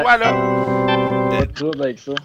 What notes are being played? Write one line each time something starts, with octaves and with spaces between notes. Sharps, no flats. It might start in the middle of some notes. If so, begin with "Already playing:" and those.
B2 G3 C4 E5 F#5
B2 G3 C4
G5 A5
B2 G3 C4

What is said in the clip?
choix, là. Pas de trouble avec ça.